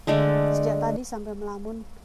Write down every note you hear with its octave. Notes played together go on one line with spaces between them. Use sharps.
D3 G#3 A3 D5